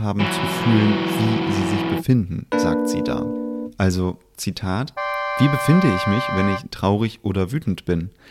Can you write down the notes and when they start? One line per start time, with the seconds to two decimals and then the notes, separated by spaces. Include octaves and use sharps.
0.19 E3 F#3
2.52 A#3 D4 B4
4.97 D5 G5 C6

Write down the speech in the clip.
haben zu fühlen, wie sie sich befinden, sagt sie da. Also Zitat, Wie befinde ich mich, wenn ich traurig oder wütend bin?